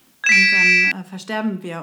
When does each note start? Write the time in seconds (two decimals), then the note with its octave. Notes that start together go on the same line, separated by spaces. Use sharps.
0.24 G#6
0.26 E7
0.29 B6
0.32 D7